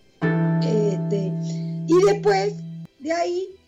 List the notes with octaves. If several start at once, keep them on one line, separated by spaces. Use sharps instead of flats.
E3 D4 G4 A4